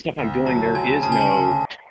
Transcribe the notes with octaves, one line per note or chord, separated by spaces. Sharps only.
D2
F#3 A5
D2 G#5
C#3 A5
G#5
A5
D2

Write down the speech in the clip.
stuff I'm doing there is no